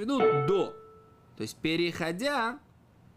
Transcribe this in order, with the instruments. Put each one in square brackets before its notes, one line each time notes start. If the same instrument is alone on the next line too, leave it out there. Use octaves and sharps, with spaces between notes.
[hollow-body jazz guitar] A4 F#5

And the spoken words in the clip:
виду до. То есть переходя,